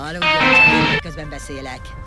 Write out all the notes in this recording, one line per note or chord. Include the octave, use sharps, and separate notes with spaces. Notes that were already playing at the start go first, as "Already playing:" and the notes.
D#4
B3 C4
A5
D#3 A#3
A4 A#4